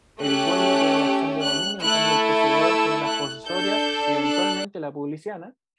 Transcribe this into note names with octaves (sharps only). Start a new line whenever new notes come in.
A3 C#4 G4 F#6
F#6
A3 E4 A4 F#6
E6
F#6
D4 A4 G6
F#6